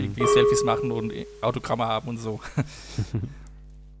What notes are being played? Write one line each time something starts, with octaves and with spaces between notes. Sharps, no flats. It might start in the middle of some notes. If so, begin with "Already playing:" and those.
G#4 C#6